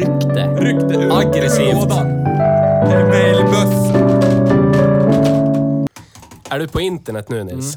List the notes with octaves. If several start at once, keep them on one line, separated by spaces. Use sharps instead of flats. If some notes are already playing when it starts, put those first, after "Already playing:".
C#3 F#3 B3 D4 D5
D5
D3 F#3 C#4 E4 C#5
B4
A4
E2 D3 A3 D4 B4
C#5
D5
E2 C#3 E3 B3 E4
F#5
G2 D3 G3 G5
E5
F#5
D5
A2 E3 G3 D4 B4
C#5
B4
B4
D5
B2 G3 D4 D5
B2 G3 C#4 E4 D5
C#5
E2 C#3 G3 D5
D5
C#5
D3 A3 C#4 E4